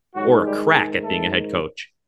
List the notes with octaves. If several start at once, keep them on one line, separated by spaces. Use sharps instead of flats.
G#2 D#3 F#3 G#3 F#4
G3 G4
G#3 G#4
A3 A4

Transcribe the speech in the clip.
or a crack at being a head coach.